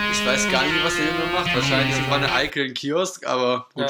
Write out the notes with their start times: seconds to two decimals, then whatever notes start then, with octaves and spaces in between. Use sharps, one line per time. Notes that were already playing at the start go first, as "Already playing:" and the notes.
Already playing: G#3
0.49 F#3
0.60 F#3
0.71 F3
1.46 F3
1.54 C3
1.63 C#3
1.71 C3
2.27 F3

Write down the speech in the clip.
Ich weiß gar nicht, was der Junge macht. Wahrscheinlich Ja, in Wanne Eickel ein Kiosk, aber gut.